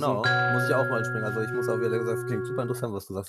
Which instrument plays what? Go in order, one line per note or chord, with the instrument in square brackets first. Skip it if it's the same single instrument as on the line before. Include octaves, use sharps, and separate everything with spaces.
[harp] B2 [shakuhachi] C#5 [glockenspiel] F6 G#6
[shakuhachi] F#4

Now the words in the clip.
genau, muss ich auch mal einspringen. Also ich muss auch wieder gesagt, klingt super interessant, was du sagst.